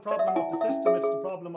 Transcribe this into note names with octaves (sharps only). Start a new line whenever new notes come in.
D5
E5
F#5
E4 G#5
E4
E5
C#4
G#4 E5
G#4